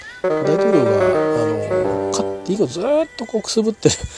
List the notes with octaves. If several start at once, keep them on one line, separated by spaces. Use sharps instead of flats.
F#3
D#3
G3
G3
G3
G3
F#3
D#3
F#3
G2